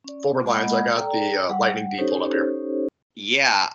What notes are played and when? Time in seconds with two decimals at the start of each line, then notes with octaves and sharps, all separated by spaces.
0.04 C#4 D5
0.46 G#3 A#3 D#5 F#5 B5
0.95 A4 D5 G5 A#5
1.49 G3 F#5
1.98 C#4 D#4 G4 A4 C5 C#5